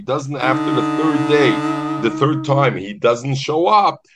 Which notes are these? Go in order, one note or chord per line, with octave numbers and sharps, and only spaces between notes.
D3 D#4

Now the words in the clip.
doesn't after the third day, the third time he doesn't show up,